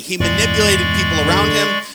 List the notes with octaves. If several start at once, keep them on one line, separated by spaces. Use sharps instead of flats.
E2 G2 A#2 G#3 D5 C#6
D3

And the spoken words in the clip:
He manipulated people around him